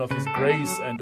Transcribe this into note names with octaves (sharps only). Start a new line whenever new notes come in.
C#3 B4
A4
G3 B3 D4 G4
A4
F#3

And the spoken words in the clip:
of His grace and